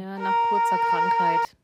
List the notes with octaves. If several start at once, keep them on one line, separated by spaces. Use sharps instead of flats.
A#4